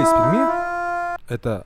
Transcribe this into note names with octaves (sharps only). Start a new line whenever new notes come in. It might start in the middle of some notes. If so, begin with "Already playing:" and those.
Already playing: E4
D#4
E4
F4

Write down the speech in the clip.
из Перми— это